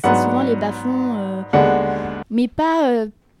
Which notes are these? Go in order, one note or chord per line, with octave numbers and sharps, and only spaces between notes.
G#2 F#3 B3 D4 F#5
D#2 D3 G#3 B3 D4 F#5